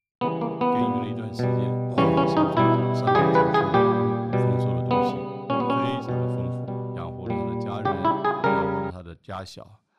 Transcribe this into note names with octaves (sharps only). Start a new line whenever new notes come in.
C#3 E3 G3 B3
A#3
B3
A#2 G3
B2 G3
C#3 E3 G3 C#4
C#4
D#4
B2 G3 E4
G4
C#3 E3 G3 G#4
B4
G#4
A#2 G3 G4
B2 G3
C#3 G3 B3
A#2 G3 C#4
B3
C#4
B2 G3
B2 G3
A#2 G3
C#3 G3 G4
E4
G#4
C#3 G3 A#4